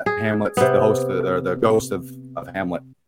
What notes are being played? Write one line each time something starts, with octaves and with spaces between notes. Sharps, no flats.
G#4
C3 B3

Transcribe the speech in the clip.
Hamlet's, the host of, or the ghost of, of Hamlet,